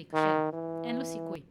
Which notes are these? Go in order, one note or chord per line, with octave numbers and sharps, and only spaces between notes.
D#3
E3